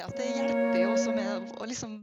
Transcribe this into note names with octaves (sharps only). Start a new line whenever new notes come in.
A#3 C#5